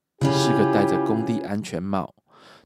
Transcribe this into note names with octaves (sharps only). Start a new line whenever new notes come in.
C#3 C#4 E4 F4 G4 B4